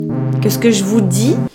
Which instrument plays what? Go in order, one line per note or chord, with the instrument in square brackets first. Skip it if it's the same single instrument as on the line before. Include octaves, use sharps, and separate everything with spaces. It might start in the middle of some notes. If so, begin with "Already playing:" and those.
Already playing: [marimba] D#3 A#3 D#4 G#4
[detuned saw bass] A#2
C3
[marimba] C#3 F3 A#3